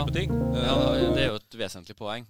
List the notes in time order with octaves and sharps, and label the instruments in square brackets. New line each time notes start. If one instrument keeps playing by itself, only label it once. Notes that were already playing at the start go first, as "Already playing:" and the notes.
Already playing: [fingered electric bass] D2 C3 D#3
[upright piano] A#3
C4
C4
D4
F4
D#4